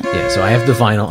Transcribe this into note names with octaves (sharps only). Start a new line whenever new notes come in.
F4 C#5